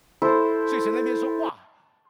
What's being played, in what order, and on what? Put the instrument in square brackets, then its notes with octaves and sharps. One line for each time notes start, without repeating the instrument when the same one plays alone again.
[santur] E4 A4 C5